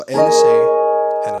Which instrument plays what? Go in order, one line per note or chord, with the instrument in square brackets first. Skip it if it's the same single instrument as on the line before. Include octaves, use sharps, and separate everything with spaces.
[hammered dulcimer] G#4 A#4 C#5 D#5